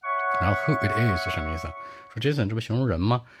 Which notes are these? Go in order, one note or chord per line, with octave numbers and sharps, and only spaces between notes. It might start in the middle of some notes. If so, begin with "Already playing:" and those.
C#5 E5 F#5 C#6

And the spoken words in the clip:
然后 who it is 是什么意思啊？说 Jason，这不形容人吗？